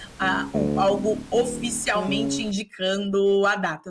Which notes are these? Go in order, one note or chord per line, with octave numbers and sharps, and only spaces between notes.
C#2
D2
D1
D#1
F#3
C#3